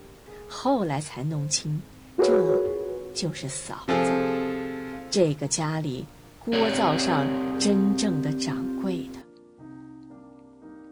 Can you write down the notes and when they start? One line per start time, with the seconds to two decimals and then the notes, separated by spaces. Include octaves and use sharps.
2.18 F4 F#4 G#4 A#4 B4 C#5
3.88 C3 F3 G#4 A4
6.53 C4 G4 A4 A#4 C#5 D5